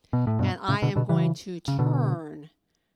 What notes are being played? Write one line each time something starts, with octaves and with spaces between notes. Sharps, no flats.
B2
A2
G2 B2
A2 C#3
B2 D3
B2 D3
C#3 E3
C#3
B2 D3